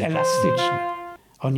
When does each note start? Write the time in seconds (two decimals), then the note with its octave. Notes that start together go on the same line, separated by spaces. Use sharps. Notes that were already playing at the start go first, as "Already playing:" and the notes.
0.14 C5
0.58 F4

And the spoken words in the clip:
elastyczny. On